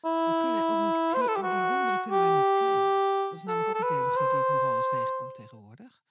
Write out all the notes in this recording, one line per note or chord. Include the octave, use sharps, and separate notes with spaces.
E4
C5
B4
A4
G4
F#4
G4
A4
A4
B4
C5